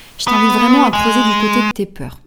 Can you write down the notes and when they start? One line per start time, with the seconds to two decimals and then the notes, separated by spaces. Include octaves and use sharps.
0.28 B3
0.93 G#3